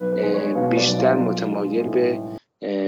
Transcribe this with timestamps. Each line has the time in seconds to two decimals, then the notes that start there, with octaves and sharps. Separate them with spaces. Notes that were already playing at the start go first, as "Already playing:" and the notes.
Already playing: B1 B4
0.12 B4
0.23 G#3
0.34 C#5
0.55 B2 F5
0.77 D5
0.88 B1
0.98 F4
1.20 B1
1.52 G#3
1.85 A2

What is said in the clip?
بیشتر متمایل به